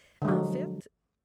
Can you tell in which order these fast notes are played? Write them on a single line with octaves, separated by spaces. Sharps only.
D3 G#3 F#3 F3